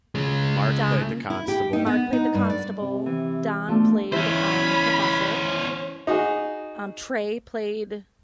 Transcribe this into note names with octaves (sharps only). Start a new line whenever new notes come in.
C#3 G#3
E4
G4
D#4
B3
D#4
G2
D5
C3
E3
B2 F3 A3 D4
E3 C#4 E4 C5 B5
D#4 F#4 G#4